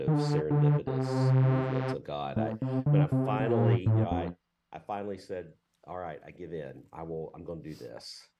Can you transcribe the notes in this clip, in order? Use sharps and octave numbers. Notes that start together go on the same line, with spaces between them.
D#3
D3
D3
C3
A2
C3
D3
C3
C3
A#2
A2
F2